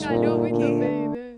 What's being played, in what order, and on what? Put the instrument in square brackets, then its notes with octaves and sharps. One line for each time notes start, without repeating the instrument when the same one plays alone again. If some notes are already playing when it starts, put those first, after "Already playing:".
Already playing: [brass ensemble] G2 D3 A3 D#4
[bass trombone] A#2
[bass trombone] A#2 [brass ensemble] D3 A3 D4